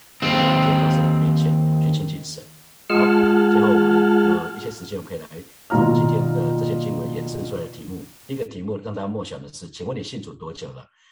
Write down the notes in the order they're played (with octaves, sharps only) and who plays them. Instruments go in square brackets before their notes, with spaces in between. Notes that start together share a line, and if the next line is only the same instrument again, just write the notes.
[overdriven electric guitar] D#2 C4
[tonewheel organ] G#3 F4 G#4 F#5 A5 F6
[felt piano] A#1 B2 D#3 F4 A#5 F6